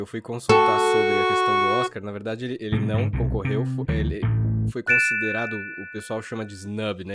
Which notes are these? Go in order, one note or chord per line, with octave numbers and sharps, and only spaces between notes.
F#4 A4 C#6
A2 C3 G3
G#2 D3
B1 C3
C3
D2 E3 F#3
A1 D2 A2 A3
F#6 A6 D7 E7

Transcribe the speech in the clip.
Eu fui consultar sobre a questão do Oscar. Na verdade, ele, ele não concorreu. Ele foi considerado, o pessoal chama de snub, né?